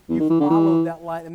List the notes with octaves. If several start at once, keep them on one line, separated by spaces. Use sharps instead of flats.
E2
D#3
E3
D3
E3